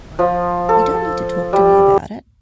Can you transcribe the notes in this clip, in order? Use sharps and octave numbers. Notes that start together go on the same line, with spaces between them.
F3
A4
G3